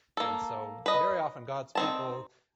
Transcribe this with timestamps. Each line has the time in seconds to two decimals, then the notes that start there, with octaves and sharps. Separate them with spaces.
0.17 A#3 A4
0.86 B4 D#5
1.75 D#3 C4 A5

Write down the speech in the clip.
And so very often God's people,